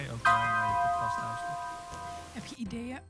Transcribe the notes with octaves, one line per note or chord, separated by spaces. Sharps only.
F5 B5 C6 D#6 G6